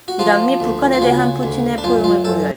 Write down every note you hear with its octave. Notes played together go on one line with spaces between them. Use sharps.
F#4
F3 F4
D2
F4
C#3 F#4
D2
D4
F#2 F4
F4
F#2 A4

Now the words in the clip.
이란 및 북한에 대한 푸틴의 포용을 고려할